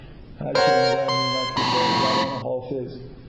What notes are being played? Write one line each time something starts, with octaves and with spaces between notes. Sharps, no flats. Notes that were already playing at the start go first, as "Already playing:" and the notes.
A#4 C5 C#5 F#5
C6
F2 A2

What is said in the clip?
هرچی به نظر میومد که با زبان حافظ